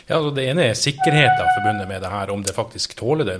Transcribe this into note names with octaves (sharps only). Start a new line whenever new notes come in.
F#5